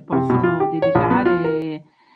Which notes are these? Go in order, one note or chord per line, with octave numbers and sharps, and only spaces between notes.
C3
B2
F4
G4
C#5
A#1
B3
F4
A#4